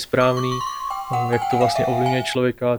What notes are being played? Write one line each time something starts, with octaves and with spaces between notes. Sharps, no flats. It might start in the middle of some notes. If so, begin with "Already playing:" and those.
D6
C#6
C#6
C6
C#6
G5
F#5
G#5
G5
F#5
F5
E5
G#5